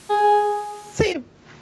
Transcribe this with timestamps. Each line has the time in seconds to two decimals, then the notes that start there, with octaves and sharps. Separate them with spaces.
0.10 G#4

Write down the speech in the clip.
Sí,